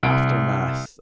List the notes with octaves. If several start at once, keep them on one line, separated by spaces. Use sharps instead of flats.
C2 D7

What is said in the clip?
aftermath